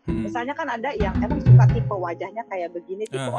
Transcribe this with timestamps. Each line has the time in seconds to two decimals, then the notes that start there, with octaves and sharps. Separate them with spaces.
0.08 E4
1.00 C#4
1.15 B3
1.30 C#4
1.46 B2
1.69 C#3